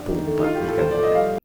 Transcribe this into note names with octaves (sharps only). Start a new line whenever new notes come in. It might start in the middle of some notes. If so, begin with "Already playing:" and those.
Already playing: D4
D#3
A3
D#4
A3 F4
G4
A2
A4
F3 C5
D5
A3
D#5
G3 F5